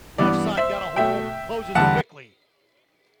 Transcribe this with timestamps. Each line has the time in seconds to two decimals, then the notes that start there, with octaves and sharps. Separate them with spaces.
0.18 G2 E3 B3 D5
0.57 C5 E5
0.96 B2 A3 E5 G5
1.75 E2 D3 G3 F#5 A5